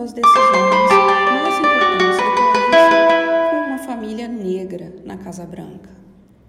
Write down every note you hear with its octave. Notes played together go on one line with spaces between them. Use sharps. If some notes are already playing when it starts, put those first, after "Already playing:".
D6
C5 C6
C5 C6
C5 B5
G4 A5
D5 G5
D5
G4
D5
F#4
F#4
B4
B4
B4
E4
B4
E4